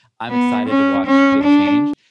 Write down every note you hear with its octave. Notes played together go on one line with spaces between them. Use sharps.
B3
C#4
C#4
D4